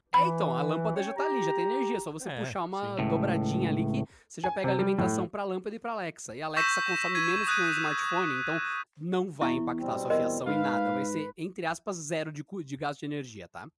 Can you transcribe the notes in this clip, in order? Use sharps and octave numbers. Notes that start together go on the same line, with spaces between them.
E3 B5
C#4 C#5 G5
G4 A#5
C#2 A2
G#5
C3
G3
A2
C#6 E6 G6 A#6 B6 E7
G#6 B6 D#7
D#6 F#6 G#6 D#7
E2 E4 E5 C#6
B2 G3 C4
E2 A#4 D#5 C6
G#2 B4 F5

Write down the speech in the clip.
É, então, a lâmpada já tá ali, já tem energia, só você é, puxar uma sim. dobradinha ali que você já pega alimentação pra lâmpada e pra Alexa. E a Alexa consome menos que um smartphone, então não vai impactar a sua fiação em nada. Vai ser, entre aspas, zero de, de gasto de energia, tá?